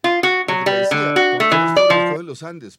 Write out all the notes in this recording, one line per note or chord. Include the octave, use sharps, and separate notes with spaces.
F4
F#4
F#3
G3
D3
F#4
A3
E3
D5
F3